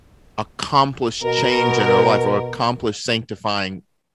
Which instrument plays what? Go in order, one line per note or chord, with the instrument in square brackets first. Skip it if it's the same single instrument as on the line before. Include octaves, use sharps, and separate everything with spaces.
[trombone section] B2 [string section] A#4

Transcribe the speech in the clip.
accomplish change in our life or accomplish sanctifying